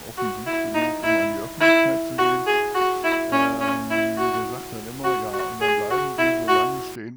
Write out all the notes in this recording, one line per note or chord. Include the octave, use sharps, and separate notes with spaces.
F#4
E4
D#4
E4
E4
F#4
G#4
F#4
E4
C#4
C#4
E4
F#4
F#4
F#4
G#4
F#4
E4
F#4